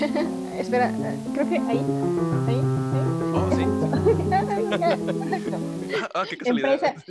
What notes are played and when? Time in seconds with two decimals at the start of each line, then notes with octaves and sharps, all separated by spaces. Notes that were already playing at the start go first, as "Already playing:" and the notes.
Already playing: A3
0.09 C4
0.23 F#3
0.38 F#3
0.52 F#3
0.68 A2
0.82 A3
0.98 C#3
1.13 A3
1.27 C4
1.42 A3
1.57 C4
1.73 C#3
1.87 C#3
2.02 F3
2.17 E3
2.32 C3
2.47 C3
2.62 C3
2.76 C3
2.92 C3
3.06 E3
3.21 E3
3.36 F#2
3.51 C4
3.66 G#3
3.81 D#3
3.96 F#2
4.11 D#3
4.26 G#3
4.42 G#3
4.56 F4
4.70 E3
4.86 G#3
5.01 E3
5.15 G#3
5.30 G#3
5.46 E3
5.61 C#4
5.76 F#3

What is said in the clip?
Espera, eh, creo que ahí, ah. ahí, Oh, sí. ah, qué empresa,